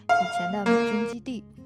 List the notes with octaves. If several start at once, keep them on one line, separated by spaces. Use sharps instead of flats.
F5
A#3